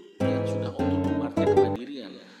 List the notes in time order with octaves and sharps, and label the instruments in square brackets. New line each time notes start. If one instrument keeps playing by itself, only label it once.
[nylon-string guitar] G#2 E3 C4
F#2 D3 C4
D4
D#4
G2 D3 E4
G#4
G4